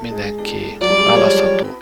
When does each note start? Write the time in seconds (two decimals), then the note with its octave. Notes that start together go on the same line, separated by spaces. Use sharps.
0.10 G#3
0.81 F#3 D5
0.90 G3
0.98 G#3
1.07 G3
1.16 F3 C#5